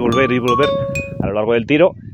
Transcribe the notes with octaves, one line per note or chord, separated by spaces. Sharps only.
D6
C#6
C#5
D#7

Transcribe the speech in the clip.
volver, y volver a lo largo del tiro,